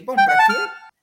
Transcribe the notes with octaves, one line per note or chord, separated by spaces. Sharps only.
G5
F#5
A5
F6